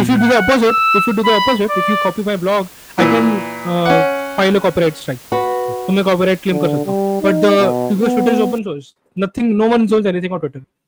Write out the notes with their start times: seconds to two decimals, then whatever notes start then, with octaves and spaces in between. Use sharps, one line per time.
0.19 F#5
0.68 E6
1.25 B5
1.70 D5
2.99 A#2 E3
3.85 C#4 F#5
5.32 F#4 B4
6.51 D3
6.85 G3
7.22 D#4
7.59 B2
8.01 B3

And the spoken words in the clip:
if you do the opposite if you do the opposite if you copy my blog i can uh, file a copyright strike. तो मैं copyright claim कर सकता हूँ। But the Twitter is open source nothing no one knows anything on Twitter